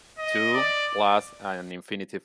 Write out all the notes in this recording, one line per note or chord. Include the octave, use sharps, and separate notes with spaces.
D#5
D5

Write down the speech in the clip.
To plus an infinitive